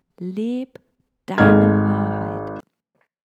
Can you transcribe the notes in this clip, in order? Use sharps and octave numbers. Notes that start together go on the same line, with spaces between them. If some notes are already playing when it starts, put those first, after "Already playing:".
G#1 G#2 A4 F6 G#6